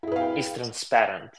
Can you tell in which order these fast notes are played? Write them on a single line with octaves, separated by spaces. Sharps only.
E4 G#4 B4 F5 G5